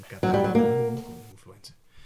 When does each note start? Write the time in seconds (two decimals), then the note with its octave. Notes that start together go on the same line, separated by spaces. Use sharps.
0.23 F#3
0.34 G3
0.44 F#3
0.55 A#3